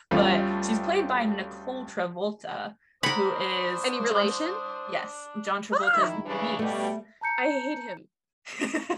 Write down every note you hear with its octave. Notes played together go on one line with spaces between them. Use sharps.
D2 G3 A3 C#4 F4
D4 A#4 C5 F#5 B5 D#6
D#3 E4
C#3 E3 D4
B2 G3 A3
A5 A#5 G6 C#7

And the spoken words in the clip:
but she's played by Nicole Travolta, who is Any John- relation? yes, John Travolta's niece. I hate him.